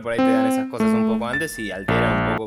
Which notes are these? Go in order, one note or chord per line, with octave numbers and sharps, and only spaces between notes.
C4
A3
A6
A#1